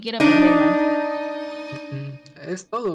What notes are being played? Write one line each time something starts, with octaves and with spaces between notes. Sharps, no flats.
D4 D#4